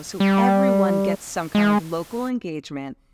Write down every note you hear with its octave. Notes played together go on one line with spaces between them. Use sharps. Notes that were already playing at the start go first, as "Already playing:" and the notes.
G3
G#3